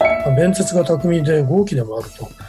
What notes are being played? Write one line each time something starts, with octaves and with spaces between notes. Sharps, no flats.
E5 C#7